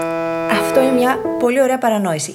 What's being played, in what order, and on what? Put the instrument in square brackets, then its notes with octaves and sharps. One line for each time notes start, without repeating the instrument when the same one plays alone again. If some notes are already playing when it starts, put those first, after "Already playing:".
Already playing: [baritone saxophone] E3
[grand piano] G#4
A4
B4
A4
E4